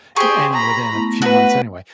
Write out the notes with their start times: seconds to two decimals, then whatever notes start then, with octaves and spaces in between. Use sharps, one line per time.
0.16 G4 G#4 C5 C#6
0.53 A#5 B5
0.92 A3 B3 E4
1.22 F#4 B4 F#5